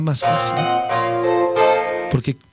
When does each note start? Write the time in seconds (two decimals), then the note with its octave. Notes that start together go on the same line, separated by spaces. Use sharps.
0.22 A#2 F3 A3 C4 C#5 F5
0.56 D#5 F#5
0.89 A#2 F3 A#3 F4 C#5 F5
1.23 A4 C5
1.56 F3 A#3 D#4 A4 C5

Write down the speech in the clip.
más fácil, porque